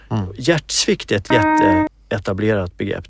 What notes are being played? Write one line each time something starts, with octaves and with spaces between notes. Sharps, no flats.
D#4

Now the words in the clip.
Mm. Hjärtsvikt är ett jätteetablerat begrepp.